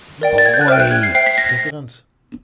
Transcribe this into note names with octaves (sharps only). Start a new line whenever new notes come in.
A#4 D5 G5
A6
G#6
G6
F#6
C5 E5 G5 F6
F#6
G#6
C7
C5 E5 G5 C7
B6
A#6
A#6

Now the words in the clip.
Mooi. Schitterend.